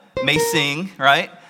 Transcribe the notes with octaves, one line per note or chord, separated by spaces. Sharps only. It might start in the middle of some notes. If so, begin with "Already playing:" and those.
C5
D4
A#4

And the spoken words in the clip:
may sing, right?